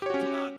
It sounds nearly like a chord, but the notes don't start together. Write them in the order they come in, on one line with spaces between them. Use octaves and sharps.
G4 C#5 F#4 C#4